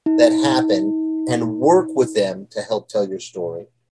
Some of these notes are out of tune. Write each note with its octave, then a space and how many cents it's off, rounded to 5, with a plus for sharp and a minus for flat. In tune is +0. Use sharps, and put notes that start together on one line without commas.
D#4 +35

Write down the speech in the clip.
that happen and work with them to help tell your story.